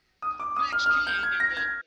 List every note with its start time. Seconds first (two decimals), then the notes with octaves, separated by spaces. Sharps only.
0.22 D#6
0.40 D6
0.56 D#6
0.73 F6
0.86 F6
0.90 D#6
1.07 G6
1.23 G#6
1.40 A#6
1.57 G#6